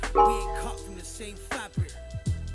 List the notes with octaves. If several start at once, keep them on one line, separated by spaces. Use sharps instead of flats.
G4 A#4 G#5 C6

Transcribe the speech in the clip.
We ain't cut from the same fabric.